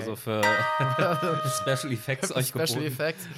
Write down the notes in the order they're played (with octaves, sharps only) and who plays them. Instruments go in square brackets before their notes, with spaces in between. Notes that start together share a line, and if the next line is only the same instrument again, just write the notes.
[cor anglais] D#5 [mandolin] A#5 D6 [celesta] G6 B6